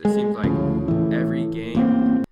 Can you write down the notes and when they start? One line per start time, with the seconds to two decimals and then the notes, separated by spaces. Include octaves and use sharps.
0.05 G#3
0.43 D2 A2 C#3 F3
0.88 A2 E3
1.75 A1 A#3 C4